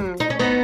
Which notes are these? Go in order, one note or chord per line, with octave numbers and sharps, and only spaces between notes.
D#4
C#4
B3 D#4